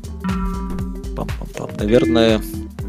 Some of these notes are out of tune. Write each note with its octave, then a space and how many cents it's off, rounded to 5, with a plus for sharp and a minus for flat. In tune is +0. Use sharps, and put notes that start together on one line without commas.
F#3 -5
E4 -15